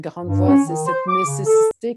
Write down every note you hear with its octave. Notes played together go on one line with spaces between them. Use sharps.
G2
C#4
D#3
C5
D6
C#3
A4